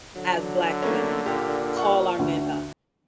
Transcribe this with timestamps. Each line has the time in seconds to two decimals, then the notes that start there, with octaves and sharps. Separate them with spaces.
0.16 D3 F#3
0.82 A3 A#3 C#4
1.26 A#2 G4
1.77 F#5 C#6
2.19 D2